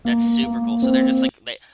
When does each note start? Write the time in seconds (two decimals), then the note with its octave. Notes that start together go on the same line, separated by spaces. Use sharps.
0.05 A#3
0.43 A#3
0.82 C4